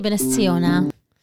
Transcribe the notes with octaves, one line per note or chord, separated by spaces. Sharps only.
C3
D3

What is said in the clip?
בנס ציונה,